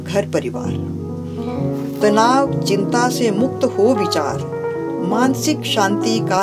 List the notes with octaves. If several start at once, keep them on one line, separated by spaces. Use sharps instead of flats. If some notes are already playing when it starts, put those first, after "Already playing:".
Already playing: F#2 D#3 F#3 B3
B3
F#2 C#3 E3 A#3
B3
A#3
B3
E2 C#3 F#3 C#4
C#4
D#4
E4
G#4
E2 C#3 E3 A#4
B3
C#4
D#4
E4
F#4
E4
G#2 F#3 F#4
F#4
G#4
G#4
E5
C#5
E2 C#3 F#3
A#4
A#4
A#4
E4
C#4
B3
B3
A#2 F#3 A#3
C#4
E4
E4
F#4
C#3 E3